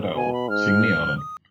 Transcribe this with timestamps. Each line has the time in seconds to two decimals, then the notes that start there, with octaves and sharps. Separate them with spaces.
0.15 B2 G#5
0.32 B5
0.49 G#2 F6
1.17 D#6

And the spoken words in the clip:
där och signera den.